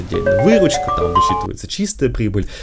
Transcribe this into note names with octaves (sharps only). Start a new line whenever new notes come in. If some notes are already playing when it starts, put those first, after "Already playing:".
G#4
C#5
G5
D5
F#5
D6
A4
C6
G#5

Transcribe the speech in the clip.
отдельно выручка, там высчитывается чистая прибыль,